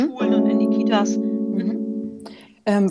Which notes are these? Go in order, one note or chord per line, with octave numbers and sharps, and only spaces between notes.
G#3 A3 C#4 F#4 A4 C#5